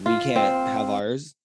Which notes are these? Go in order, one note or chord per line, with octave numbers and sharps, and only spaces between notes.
F4
C4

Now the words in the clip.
we can't have ours.